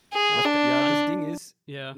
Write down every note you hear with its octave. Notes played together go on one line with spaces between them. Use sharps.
G#4
D4